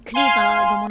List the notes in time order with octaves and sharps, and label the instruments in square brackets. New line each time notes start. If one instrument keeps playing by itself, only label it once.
[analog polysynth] F5 G#5 C6